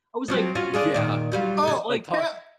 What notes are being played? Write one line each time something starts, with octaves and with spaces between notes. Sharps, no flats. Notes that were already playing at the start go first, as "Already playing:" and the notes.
F3 F#3 C4
C#4 F4 F#4
D4 F4 G#4
A#2 D#3 D5
F#3 G3 F4
C#3 A3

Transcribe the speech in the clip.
I was like, Yeah. oh, like, like talk-